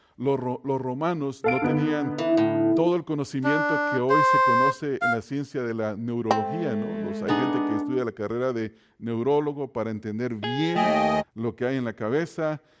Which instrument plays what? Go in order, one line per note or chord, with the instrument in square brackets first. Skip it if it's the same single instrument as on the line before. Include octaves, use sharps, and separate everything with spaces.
[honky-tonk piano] A4 F5 D7
D3 B3 D#4
[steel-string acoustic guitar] E3
A2
[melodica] D4
C5
F5
[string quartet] G#3 A3 [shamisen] C4
[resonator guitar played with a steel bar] B3 D#4 G#4 [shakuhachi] D4
[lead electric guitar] G#4
[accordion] D#2 D#5 [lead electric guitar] A3 [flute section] G5 G#5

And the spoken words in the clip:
los, romanos no tenían todo el conocimiento que hoy se conoce en la ciencia de la neurología, ¿no? Los, hay gente que estudia la carrera de neurólogo para entender bien lo que hay en la cabeza.